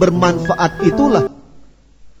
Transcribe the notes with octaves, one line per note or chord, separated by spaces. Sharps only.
B2
E3
G#6
G#6
G4
A3
G4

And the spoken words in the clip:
bermanfaat itulah